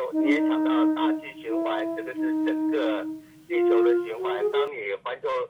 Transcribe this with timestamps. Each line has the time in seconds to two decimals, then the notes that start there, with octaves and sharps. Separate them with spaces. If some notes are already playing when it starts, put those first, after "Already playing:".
0.12 D#4
0.23 D4
0.34 D#4
1.48 E4
2.14 D#4
3.49 F4
4.17 F#4
4.40 G#4
4.51 G#4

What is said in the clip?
你也想到大气循环，这个是整个地球的循环。当你环球